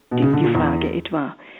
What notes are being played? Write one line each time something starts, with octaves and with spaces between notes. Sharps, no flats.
B2
C#3
D3
A#2
E2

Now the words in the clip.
die, die Frage etwa,